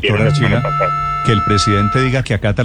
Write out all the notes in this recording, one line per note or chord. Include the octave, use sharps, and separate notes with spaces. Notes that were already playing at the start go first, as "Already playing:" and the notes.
D3 A4 F5 E6